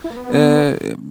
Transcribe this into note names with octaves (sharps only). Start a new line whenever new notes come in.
E4
A#3
B3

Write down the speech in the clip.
äh,